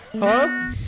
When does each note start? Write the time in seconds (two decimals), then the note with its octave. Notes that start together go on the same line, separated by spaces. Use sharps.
0.14 A3
0.25 B3 F#4